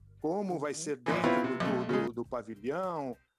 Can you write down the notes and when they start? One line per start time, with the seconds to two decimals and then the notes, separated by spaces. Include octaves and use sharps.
1.06 G#1 A#2 E3
1.24 B3 C4 E4 F4 B4 C#5
1.44 C3
1.60 B1 A3
1.89 C#3 G#3